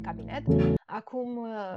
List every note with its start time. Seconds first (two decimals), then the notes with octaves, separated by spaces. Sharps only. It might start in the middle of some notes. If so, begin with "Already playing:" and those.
Already playing: A1 A2
0.47 E2 C#3 F#3 A3